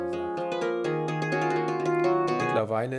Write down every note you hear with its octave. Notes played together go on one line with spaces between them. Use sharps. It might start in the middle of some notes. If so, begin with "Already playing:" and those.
Already playing: F3 C#4
G#3
F3
B4
A#3 A#4
D#3 G#4
D#3 G#4
G#4
C#4 F#4
F4
F#4
A#3
F4
D#3
F4
F#3 F#4
B2 F#4
G#4